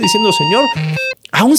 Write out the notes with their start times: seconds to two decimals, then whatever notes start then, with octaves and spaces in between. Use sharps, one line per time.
0.04 A#5
0.76 D#3
0.96 C5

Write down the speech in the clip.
diciendo, Señor, aún